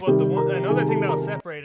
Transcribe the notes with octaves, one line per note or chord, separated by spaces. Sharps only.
C3 D#3 G3
A#4 A#5
C3 D#3 G3 G#4 G#5
A4 A5
A#4 A#5